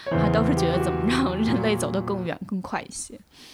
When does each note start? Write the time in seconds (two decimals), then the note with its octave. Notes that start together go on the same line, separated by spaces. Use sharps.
0.06 C#5
0.11 E2 C#3 E3 C5
0.57 G4
0.74 F#4
0.80 G4
1.48 A#2 F#3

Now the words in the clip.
他都是觉得怎么让人类走得更远、更快一些。